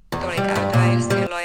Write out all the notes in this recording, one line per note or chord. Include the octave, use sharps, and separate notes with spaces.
E2
G3
G2
A#2
G3